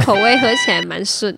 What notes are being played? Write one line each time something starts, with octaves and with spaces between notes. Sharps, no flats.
G5
B5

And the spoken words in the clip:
口味喝起来蛮顺。